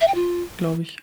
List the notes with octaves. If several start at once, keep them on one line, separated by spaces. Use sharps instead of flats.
E5
G5
F4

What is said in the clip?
glaube ich.